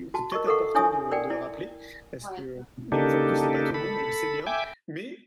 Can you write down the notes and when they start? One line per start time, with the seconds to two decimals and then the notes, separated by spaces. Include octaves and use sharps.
0.14 F#4 A5
0.32 A#4 D#5 C#6
0.47 A4 A#4 F5 F#5 C#6
0.75 D4 E4 C#5 E5 G#5 D#6
1.11 A#4 D5 F#5 G5
1.30 E4 D5
2.92 C#3 A#3 D4 D#4 G4 A4
3.74 A4 B5
4.47 E5 G5 G#5 D6